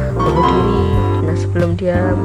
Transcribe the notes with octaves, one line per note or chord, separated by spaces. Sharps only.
F3 C#6
B5
F2 C6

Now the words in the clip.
bunuh diri. Nah sebelum dia